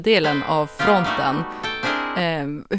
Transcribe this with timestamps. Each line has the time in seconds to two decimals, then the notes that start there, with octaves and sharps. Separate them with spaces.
0.24 A4 B4 C5 D#5 G5
0.79 G3 A#3 B3 F4 G4
1.04 G3 A3 D#4 F#4 G#5
1.63 A4 G5
1.83 C4 D4 E4 G#4 A#4 D#5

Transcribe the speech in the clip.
delen av fronten. Eh,